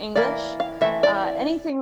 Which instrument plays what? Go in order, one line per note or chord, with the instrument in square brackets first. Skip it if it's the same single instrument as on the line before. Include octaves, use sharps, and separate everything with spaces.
[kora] E3 A#3 E4 A#4 [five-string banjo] D5
[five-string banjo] F5
[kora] E3 A3 C4 [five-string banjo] E5
[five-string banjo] D5